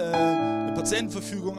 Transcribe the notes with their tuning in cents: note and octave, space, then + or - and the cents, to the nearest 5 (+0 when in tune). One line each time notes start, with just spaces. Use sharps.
E4 +0 G#5 -35